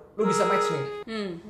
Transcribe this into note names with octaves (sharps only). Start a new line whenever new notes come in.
G#4 A#4 E6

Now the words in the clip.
lu bisa match nih. Hmm.